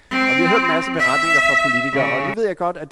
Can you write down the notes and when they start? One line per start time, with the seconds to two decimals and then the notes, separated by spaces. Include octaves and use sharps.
0.10 C4
0.99 E5
1.93 C#3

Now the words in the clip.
og vi har hørt en masse beretninger fra politikere, og nu ved jeg godt, at